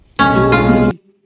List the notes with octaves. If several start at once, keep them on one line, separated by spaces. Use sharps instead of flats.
B1 C#4
B1
G#3 F4
B2